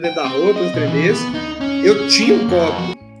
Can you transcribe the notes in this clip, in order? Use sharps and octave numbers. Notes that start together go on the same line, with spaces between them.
G5
C4
D#5
B2
E3
B3
D#4
C#4
C#4
A#3
F2
F#4